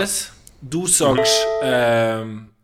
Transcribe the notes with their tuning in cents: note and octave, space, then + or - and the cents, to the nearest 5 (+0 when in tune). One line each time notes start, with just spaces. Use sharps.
A4 +0 E5 +10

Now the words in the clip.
es, du sagst, ähm,